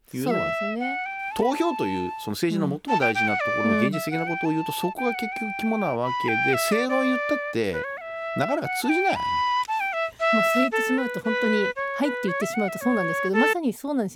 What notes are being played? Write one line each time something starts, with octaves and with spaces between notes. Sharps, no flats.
F#5
E5
F#5
G5
A5
B5
A5
A5
G5
G5
F#5
D5
E5
F#5
G5
A5
G5
F#5
G5
B5
G5
E5
D5
D5
B4
C#5
F#5
E5
F#5
A5
G5
B5
A5
G5
E5
E5
A4
B4
B4
C#5
B4
C#5
E5
F#5
E5
C#5
A4